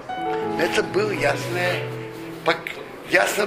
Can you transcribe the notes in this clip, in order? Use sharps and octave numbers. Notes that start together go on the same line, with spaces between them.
F#5
E3
A4
A2 G#4
E3
B2
B2 B4
B2 C#5
B2 A4
E3
E3